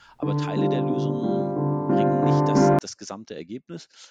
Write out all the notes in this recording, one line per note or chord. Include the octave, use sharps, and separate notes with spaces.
D3
G3 C4 F4
D3
G3 C4 F4
D3
G3 C4 F4
D3
G3 C4 F4